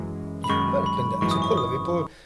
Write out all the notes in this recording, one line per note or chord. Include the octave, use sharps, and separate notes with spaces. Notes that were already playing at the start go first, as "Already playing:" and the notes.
Already playing: F#2 E3 G#3
B5
F#2 D#3 G#3 C#6
B5
G#1 F#2 E3 G#3 C#6
D#6
C#6
D#6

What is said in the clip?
Gör det verkligen det? Så kollar vi på,